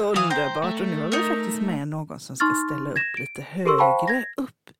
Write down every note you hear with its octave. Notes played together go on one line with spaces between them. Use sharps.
E3 F5 D#6
C5 G5 A#5
A3
D#4 A#4
D#4 C6 C#6 F6 A6
G#6 A#6 E7
D7
G4 A4 A#4 C6 C#6 E6
C5 F5 G5 A5 B5 C#6
G#6 A#6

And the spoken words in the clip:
Underbart och nu har vi faktiskt med någon som ska ställa upp lite högre upp